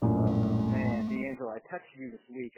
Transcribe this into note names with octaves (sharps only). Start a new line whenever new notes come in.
A#1 F#2 A2
G#3 A3